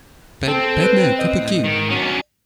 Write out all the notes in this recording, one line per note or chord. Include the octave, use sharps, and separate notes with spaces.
C4 A4
B4
D#5
D#3
F#3 C#4 D4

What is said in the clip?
5, κάπου Ναι, εκεί. ναι, ναι, ναι.